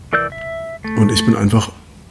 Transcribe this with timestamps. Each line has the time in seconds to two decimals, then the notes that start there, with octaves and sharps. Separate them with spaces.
0.13 E3 A#4 D5 E6 G6
0.32 E5
0.84 A3